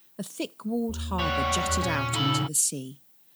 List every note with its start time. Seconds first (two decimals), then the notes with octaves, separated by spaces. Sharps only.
0.89 D#2
1.19 G3 F#4 C#5
1.56 E2
1.82 A#2 C#4
2.13 C#3 D#4 A4 B5